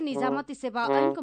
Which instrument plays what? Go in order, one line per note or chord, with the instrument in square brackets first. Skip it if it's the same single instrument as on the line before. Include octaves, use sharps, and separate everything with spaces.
[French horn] C#3
C#3